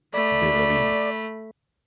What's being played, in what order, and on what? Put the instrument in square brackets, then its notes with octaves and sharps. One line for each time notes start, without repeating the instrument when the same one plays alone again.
[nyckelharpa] A3 [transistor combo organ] D5 [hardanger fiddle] B5